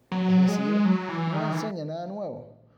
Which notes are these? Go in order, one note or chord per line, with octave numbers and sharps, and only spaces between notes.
F#3
G#3
F#3
E3
D#3
E3